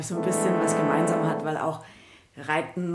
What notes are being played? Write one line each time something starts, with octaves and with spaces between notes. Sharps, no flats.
E3 G#3 A3 B3 C4 D4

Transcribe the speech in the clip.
ich, so ein bisschen was gemeinsam hat, weil auch reiten